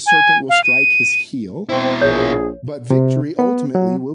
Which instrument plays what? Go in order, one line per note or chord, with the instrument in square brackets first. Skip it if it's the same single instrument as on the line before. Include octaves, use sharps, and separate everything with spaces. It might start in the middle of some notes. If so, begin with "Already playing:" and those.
[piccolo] G#5
F5
D#7
[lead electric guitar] B2 E4 [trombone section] C4
[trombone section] A#1 [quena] G#4 [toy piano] C#5
[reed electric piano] C3
B3
F#3